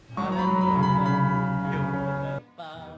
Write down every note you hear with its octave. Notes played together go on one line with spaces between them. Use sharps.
F#3 C#6
A#5
B5
F#3
B5
C#3
B5
C#3 B5
C#3
C#3
C#4